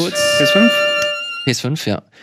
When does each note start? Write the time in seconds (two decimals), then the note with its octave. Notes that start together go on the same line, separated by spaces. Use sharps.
0.15 D5 F6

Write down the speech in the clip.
Absturz. PS5? PS5, ja.